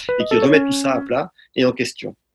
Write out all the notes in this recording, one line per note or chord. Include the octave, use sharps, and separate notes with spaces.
B4
D#5
A4
C#5
C#4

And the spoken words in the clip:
et qui remet tout ça à plat et en question.